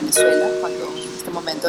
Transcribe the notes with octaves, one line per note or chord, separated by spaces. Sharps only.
F#4 A#4 D#5